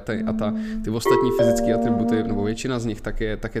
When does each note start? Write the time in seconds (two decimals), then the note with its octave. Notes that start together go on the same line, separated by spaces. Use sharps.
0.10 A3
1.05 F4 G4 A4
1.39 A#3 D5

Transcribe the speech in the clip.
ty, a ta, ty ostatní fyzické atributy, nebo většina z nich, tak je, tak je